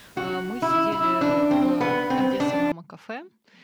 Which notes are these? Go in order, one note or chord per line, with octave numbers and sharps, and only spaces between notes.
F#4
E4
E4
D4
C4
B3
C4
D4